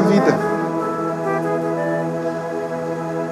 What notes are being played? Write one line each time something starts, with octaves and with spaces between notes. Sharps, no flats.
C4
G#4
A4
G4
G#4
G#4
D5